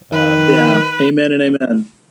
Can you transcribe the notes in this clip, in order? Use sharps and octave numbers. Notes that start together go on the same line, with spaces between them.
D#3 B4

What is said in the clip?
Um, yeah. Amen and amen.